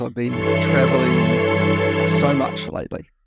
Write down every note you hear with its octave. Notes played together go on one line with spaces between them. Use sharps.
G2 E3 A4 C#5 C6 C#7